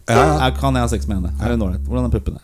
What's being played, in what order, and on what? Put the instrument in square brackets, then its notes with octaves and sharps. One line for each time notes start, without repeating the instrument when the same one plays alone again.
[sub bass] C#2 [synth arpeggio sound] G4 C5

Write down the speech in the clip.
Ja, ja. Er- Kan jeg ha sex med henne? Er det ålreit? Hvordan er puppene?